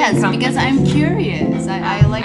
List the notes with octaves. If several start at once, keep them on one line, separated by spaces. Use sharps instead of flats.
D3 F3 A#3 C#4
D2 D3 F#3 B3
E3 A3 C4 F4
B2